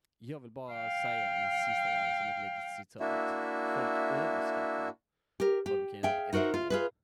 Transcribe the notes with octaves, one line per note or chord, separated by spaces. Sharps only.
F5 G5
A#3 D4 E4 F#4 E5
G4 A#4
G4
G#4 E5 F5 G5
D#4 F#4 A#4 C5 E5
F4
F4 G#4 B4